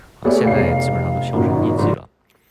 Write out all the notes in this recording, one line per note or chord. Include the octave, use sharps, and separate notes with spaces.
A3 B3 G4 G#4 C#5 D5
F1 F5 C7
G#1 F#2 A#2
G#2 F3 D4